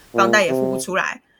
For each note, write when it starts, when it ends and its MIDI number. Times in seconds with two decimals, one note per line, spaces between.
0.15 0.35 46
0.49 0.77 48